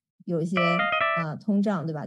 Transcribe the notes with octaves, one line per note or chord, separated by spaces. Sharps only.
D5 E5
D#5 F5
D#5
D5 E5